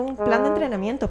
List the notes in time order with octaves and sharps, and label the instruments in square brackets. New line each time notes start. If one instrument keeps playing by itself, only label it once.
[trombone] G#3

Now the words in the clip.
un plan de entrenamiento